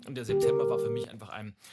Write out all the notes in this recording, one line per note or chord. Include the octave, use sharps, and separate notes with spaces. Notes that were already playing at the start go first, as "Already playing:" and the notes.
Already playing: A#3
D3 G3 A#3 G4
A#4